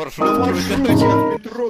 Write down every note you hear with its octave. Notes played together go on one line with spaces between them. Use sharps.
C4 D#4 A#4 D#6
F#2
F2 A2 C#3 D#4
D#4 A#4 A#5 B5